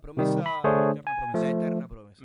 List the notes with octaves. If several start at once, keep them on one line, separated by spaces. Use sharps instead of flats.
C3 D#3 G3
B5
D3 A3 D4 G#4 C5 C#5
G#5
F3 A3